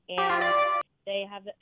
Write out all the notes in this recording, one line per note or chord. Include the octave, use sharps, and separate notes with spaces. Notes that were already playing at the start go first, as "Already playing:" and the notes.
G4
F4
D5